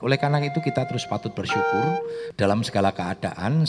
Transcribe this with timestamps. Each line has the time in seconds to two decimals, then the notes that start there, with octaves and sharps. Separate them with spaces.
0.16 F5
1.49 A#4 G5 F6